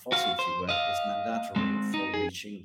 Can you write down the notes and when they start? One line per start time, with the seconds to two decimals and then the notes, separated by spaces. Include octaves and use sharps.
0.12 F#4 F5
0.39 C5
0.69 D#5 F5
1.56 G#3 C4
1.94 D#4
2.14 G#4